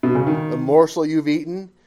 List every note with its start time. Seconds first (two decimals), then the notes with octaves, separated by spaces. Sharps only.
0.03 B2
0.15 C#3
0.27 D#3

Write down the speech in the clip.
The morsel you've eaten,